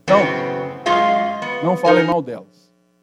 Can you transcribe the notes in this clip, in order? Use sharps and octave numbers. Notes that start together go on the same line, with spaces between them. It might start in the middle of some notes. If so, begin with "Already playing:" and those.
F#2 A2 C#3 F#3 B3 C4
F#2 G#3 F4 G#4 D#5 F5
B3
D#4 A#4 G#5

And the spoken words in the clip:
Então, não falem mal delas.